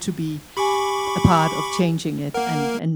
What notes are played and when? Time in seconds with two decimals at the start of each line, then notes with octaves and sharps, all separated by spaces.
0.57 G4 G#5 B5 C#6 D6
2.34 A#3 A#4 F#5